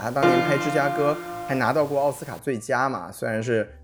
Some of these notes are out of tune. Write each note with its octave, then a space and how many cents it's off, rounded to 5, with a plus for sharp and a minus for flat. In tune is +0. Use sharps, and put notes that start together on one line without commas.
F3 -45 D4 +30 F4 +0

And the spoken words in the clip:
他当年拍芝加哥还拿到过奥斯卡最佳嘛，虽然是。